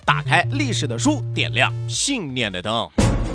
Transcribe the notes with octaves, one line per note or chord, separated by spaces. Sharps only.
D3
C3
A#2